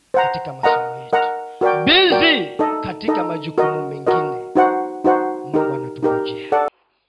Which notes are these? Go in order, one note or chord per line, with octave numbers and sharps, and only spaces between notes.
C5 F#5 A#5
A#4 D#5 F#5 A#5
A#4 D#5 F#5 A#5
F#4 A#4 D5 G5
F#4 A#4 D5 G5
D#4 A4 D#5
D#4 A4 D#5
F#4 A#4 D#5
F#4 A#4 D#5
D#4 F#4 C5 F#5
D#4 F#4 C5 F#5
D#4 G4 A#4
D#4 G4 A#4
A4 D5 F#5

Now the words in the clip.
katika masomo yetu. Busy katika majukumu mengine. Mungu anatungojea.